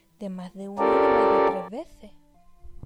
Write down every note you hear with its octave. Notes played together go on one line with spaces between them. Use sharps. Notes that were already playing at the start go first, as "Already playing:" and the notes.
C#4 F4 G4 A4 A#4 D5